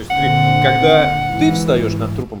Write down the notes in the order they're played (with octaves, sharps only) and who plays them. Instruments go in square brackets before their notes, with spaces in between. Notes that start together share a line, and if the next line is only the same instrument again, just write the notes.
[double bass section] A#2 D3 C4 [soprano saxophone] F#5
[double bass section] G#2 E3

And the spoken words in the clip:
есть ты, когда ты встаешь над трупом